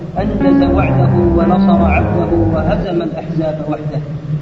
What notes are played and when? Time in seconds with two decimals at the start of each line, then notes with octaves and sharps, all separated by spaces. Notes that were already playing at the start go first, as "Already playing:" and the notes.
0.17 G#1
0.40 C#4
0.60 D#1
0.79 C3
0.99 G2
1.23 C2
1.41 G3
1.77 D#2
1.97 G#2
2.29 G1
2.50 E1
2.66 F1